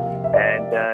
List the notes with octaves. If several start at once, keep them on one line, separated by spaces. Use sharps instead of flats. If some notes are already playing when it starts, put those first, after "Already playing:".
Already playing: C3 F3 A#3 F5 G5
E5
D5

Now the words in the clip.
And uh,